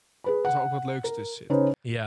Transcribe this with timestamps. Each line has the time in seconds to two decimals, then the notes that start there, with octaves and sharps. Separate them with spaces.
0.24 G#4 B4 B5
0.45 F#5
1.04 A#4
1.50 C#3 C#4 D#4 B4 C5